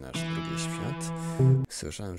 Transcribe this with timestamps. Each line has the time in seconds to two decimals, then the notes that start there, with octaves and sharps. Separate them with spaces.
0.16 E3
1.39 C3